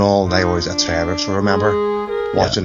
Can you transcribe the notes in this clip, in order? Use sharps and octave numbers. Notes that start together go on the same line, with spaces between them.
F3 D#4
D4
G#3 G#4
G#4 A#4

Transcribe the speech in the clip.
all, and I always that's what I sort of remember. Watching